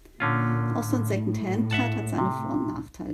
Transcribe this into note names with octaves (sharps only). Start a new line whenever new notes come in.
A#2 D3 C#4 F4
A2
E5 F#5 A5
C3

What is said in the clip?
Auch so ein Second-Hand-Kleid hat seine Vor- und Nachteile.